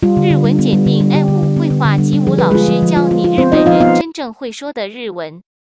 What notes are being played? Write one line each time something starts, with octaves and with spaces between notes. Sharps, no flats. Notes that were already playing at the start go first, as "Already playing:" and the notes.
G3 F4
D3
D3
G3
B3
G3
D3
G3
D3 G4
D3
D3
B3
D3
D3
G3
G3
F3 G#4
F3 B4
G#3 F4 G#4
F3
F3
F4
F4
F4
B3 C4 C5
D#4 F4 D#5
F3 F4 F5
B3 F4 F5